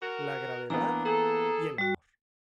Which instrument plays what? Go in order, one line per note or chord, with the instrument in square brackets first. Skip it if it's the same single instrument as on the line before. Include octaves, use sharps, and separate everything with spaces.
[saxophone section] F#4 A#4
[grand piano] E3 A#3 B3 [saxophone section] D4 [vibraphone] A#5
[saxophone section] G#4 A4 [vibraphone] A#5
[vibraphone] G3 F#4